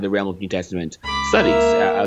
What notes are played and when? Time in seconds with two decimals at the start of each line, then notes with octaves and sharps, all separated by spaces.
1.03 C#2 B5 D6
1.34 A#3 E5